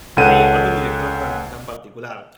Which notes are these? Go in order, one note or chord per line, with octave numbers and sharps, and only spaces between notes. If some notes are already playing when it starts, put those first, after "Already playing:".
C#2 C#4 A4 F#5 D#7